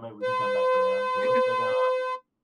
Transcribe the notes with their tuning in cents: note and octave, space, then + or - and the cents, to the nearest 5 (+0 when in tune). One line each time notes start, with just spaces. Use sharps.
C5 -40